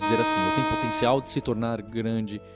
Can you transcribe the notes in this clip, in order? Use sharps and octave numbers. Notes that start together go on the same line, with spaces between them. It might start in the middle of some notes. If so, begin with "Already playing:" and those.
Already playing: D#4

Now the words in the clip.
dizer assim, ou tem potencial de se tornar grande.